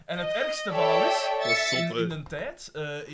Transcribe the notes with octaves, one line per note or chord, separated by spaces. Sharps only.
D#5
A4 C#5 D5 E5 G5
E5 A6 C#7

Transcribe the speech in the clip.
En het ergste van al is, Dat is zot, in, een tijd, eh,